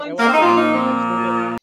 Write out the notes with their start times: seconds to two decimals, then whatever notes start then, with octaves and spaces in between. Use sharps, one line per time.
0.19 A#3
0.27 C4
0.34 D#4
0.42 A#2 F3 F4
0.58 D#4
0.74 C4